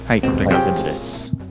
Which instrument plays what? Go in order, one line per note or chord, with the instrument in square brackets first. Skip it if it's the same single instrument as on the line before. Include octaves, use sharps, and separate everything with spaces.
[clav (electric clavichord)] D#2 G#2 B2 [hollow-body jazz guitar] C4
[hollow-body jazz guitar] C4 G4 G5 [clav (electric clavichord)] F4 G#4 C#5